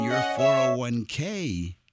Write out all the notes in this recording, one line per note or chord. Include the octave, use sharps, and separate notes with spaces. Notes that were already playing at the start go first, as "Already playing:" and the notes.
Already playing: C#4 G#4
D#5 F#5
C#5 E5